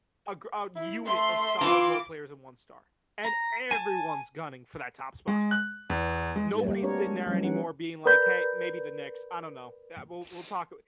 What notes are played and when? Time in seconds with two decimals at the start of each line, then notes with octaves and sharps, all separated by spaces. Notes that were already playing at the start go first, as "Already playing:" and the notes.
0.76 E4
1.06 A3 E5 C6
1.61 E3 F4 D6
3.25 A#5
3.71 G#5 A5
5.28 G#3
5.51 F#6
5.90 E2
6.36 G#3
6.63 G3 A3 A#3 G4
6.82 B3 C4 D4 F#4 A#4 C#5
7.07 G#3
7.27 E3 F#3 G3 C#4
7.42 E3 B3 C#4 D#4 F#5
8.05 A#4 B4 D5 B5 G6